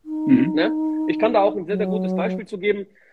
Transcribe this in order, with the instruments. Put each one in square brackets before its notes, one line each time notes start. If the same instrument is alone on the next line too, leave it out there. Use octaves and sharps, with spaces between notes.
[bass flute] D#4
F#3